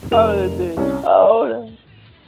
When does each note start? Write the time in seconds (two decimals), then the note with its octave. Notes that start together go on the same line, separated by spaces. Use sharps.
0.11 F1 A#4 F7
0.77 C2 C#4